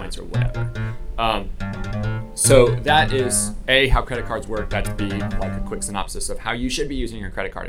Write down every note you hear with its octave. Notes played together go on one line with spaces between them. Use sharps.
B2
A#2
A2
G2
F#2
G2
G#2
A2
A#2
B2
G2
A2
A2
G#2
G2
F#2
G2
G#2
G2
G2
G#2
G2
G2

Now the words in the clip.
points or whatever. Um, so that is A, how credit cards work. That's B, like a quick synopsis of how you should be using your credit card.